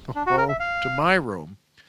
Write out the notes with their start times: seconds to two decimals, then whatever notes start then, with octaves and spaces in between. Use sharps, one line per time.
0.15 D4
0.27 F#4
0.38 A#4
0.49 E5
0.60 F5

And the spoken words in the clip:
the hall to my room.